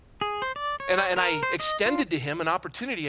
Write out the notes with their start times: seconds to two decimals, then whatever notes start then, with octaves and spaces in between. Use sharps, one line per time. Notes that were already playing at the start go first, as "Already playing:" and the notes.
0.21 G#4
0.42 C5
0.56 D5
0.80 C#5
1.16 A#4
1.43 C5
1.60 D#5
1.86 F4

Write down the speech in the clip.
And I, and I extended to him an opportunity.